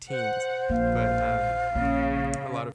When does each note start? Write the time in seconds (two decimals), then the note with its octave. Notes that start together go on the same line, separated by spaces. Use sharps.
0.10 C5 F#5
0.69 A#1 A#3 F5
1.75 A#1 C#3